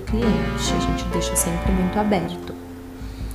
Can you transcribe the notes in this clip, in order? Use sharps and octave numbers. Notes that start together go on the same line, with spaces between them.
C#3 G3
C4 F4
A4 C#5 B5
D2 D5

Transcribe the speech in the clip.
cliente. A gente deixa sempre muito aberto.